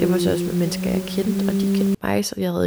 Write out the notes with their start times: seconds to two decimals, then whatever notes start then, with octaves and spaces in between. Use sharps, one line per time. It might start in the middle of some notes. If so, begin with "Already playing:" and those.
Already playing: F3
0.65 F#3
0.96 F#3
1.27 G3